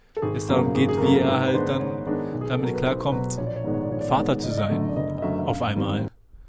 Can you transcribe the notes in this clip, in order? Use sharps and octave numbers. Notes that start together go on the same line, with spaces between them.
A4
G#1 G#4
F#2 C#3 F#3 A#3
G#1 G#4
G#4
A#4
F#2 C#3 F#3 A#3 A4
A#4
G#2 B4
B4
D#3 G#3 B3 D4 C5
G#2 C#5
D#3 G#3 B3 D4
B1
G#4
A4
B2 F#3 A#4
B4
B1 C5
B2 F#3 B4
A#1 C#5
D5
C#5
G#2 D#3 G#3 B3 D5
C#5
D5
A#1 C#5
D5
C#5
G#2 D#3 G#3 B3
F#1 D#5
D5
D#5
F#2 D3 F#3 A3
D5
F#1 D#5
D#5
F#2 D3 F#3 A3 E5
E5
F#2 F5
D#3 G3 C4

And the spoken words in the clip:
es darum geht, wie er halt dann damit klarkommt, Vater zu sein auf einmal.